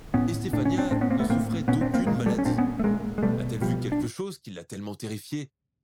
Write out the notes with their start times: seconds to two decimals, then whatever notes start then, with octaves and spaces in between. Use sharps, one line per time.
0.14 A2 B3 C#4
0.53 A2 D4
0.65 C#4
0.78 C4 D4
0.91 A2 C4 D4
1.01 B3 C#4
1.10 A#3 C4
1.19 A3 B3
1.29 A2 A#3 C4
1.68 A#2 B3 C#4
1.81 C4 D4
1.94 A#3 C4
2.07 A#2 G#3 A#3
2.26 G3 A3
2.38 C#4
2.45 A#2 C4 D4
2.58 B3 C#4
2.79 A3
2.84 A#2 G#3 A#3
3.18 G#3
3.22 B2 G3 A3
3.61 B2 F3 G3
3.92 D4